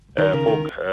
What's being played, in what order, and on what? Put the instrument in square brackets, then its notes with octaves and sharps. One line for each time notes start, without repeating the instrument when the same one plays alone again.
[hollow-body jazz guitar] D#3 [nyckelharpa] A#4
[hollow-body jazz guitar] C#3
D#3